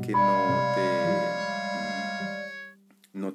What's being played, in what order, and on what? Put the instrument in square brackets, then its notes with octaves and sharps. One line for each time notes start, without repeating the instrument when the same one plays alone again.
[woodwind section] G3 G#3 F5 [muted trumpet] C#5 [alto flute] D5 [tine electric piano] B5